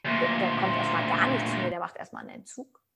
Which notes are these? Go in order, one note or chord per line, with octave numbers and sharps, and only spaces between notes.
D2 A#2